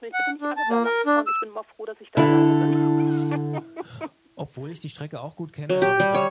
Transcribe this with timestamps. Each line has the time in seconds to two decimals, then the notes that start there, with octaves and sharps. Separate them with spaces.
0.13 F#5
0.41 D4
0.57 A5
0.69 A#3
0.84 A#4
1.06 D4
1.27 E6
2.17 D3 E4 A4
5.69 F#3
5.82 G4
6.00 G3
6.14 C#5